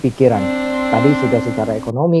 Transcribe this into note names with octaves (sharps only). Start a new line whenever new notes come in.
C4 D4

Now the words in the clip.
pikiran. Tadi sudah secara ekonomi